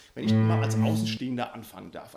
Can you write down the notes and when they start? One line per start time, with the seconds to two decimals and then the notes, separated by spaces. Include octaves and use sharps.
0.23 A2